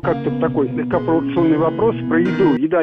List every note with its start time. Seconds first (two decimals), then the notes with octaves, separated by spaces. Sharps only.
0.03 C#3 A#3
0.25 B3
0.48 B2
0.70 B3
0.92 B2 G#3
1.15 C#4
1.36 C#3 E3
1.59 A#3
1.81 B2
2.03 B3
2.25 D#3 E3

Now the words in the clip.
как-то такой слегка провокационный вопрос про еду. Еда,